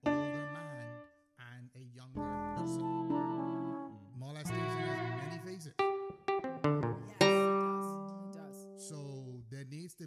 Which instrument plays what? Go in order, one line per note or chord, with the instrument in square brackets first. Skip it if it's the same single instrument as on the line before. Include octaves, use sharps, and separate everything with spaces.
[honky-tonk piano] D4
[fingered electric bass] E1 G#3 [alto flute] D4
[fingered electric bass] C3 F3 A3 [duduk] E4
[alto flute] A5
[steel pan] D4 [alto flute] A#5
[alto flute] C#4
[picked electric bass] A#2 F3 [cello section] E4 F#4
[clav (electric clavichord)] G4
G4
C4
D3
A#2
[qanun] G3 A#5